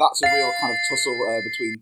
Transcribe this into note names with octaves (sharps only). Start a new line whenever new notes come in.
F5 A6 C7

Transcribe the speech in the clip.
that's a real kind of tussle uh, between